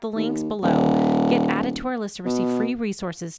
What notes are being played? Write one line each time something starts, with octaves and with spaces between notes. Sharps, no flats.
D#2
D#1
B2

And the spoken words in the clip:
the links below. Get added to our list to receive free resources